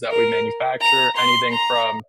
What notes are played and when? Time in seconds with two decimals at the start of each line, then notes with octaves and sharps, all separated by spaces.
0.10 A#4
0.81 A#5
1.16 C6
1.52 A#5